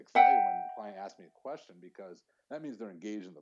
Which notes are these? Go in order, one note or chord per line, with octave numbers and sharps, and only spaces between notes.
E5 F#5 G5